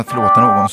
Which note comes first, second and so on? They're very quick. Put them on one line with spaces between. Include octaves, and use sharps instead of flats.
G4 D5 D4 G5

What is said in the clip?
att förlåta någons